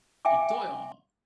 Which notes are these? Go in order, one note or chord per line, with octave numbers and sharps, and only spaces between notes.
E5 G5 G#5 D6